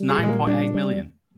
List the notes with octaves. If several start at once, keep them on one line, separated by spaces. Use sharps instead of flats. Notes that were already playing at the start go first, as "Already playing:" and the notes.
Already playing: G3
G#4
A#2 G#3
A#3
G3 D4
G3